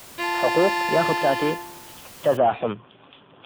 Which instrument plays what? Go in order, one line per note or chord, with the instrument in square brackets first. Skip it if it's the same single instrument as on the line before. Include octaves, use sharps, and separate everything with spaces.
[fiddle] F4 A5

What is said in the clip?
حقوق؟ ياخذ كاتي. تزاحم.